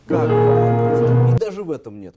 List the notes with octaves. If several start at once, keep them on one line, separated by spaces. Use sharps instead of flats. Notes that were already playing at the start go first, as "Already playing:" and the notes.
A#2 D#3
G#4
F4
A#3
B2 D#3
B3